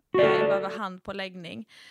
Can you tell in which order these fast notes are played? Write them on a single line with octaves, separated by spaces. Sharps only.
F#4 D5 A4